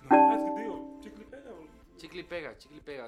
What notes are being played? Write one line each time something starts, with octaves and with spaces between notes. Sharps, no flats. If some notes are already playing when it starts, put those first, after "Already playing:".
C#4 D#4 G4 D5 A5